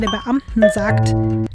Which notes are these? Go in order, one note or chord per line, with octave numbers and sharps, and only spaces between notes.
C#6
D#5
A2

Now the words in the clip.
der Beamten sagt,